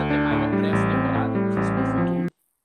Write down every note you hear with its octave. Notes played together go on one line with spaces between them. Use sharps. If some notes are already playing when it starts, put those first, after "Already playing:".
Already playing: D2
D4
A2
G3
A1
C4
A2
G3
A1
C4
F3